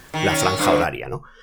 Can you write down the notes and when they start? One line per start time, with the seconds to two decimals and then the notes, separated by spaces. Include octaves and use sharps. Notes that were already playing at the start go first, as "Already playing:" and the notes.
0.14 D#3
0.32 C#4
0.59 G2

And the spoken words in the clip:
la franja horaria, ¿no?